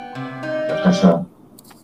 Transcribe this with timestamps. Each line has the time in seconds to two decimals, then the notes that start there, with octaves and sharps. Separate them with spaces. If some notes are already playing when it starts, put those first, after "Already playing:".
Already playing: B3 G5
0.15 C3
0.43 D#4
0.69 G3 G5
0.97 C3